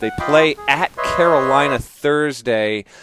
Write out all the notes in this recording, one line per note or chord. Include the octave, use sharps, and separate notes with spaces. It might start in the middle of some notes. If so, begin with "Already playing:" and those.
F#5
F4 D#5 G5 B5 C6 D6
G#4
B4 C#5 D#5 E5 C6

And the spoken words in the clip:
They play at Carolina Thursday,